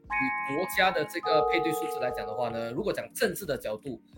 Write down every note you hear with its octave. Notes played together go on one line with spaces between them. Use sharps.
G#5 C6 G#6 A#6 C#7 D#7
A4 A#4 F#5 G#5 D#6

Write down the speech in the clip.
与国家的这个配对数字来讲的话呢，如果讲政治的角度，